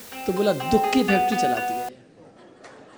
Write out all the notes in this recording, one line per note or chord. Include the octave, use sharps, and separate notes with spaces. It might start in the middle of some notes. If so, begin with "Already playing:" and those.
C4
C5
C4
G#4
B3
B3
B3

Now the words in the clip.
तो बोला, दुख की फैक्ट्री चलाती है